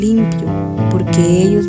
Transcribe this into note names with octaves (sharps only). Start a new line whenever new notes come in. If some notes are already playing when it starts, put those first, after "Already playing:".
E3
G2
A2
E3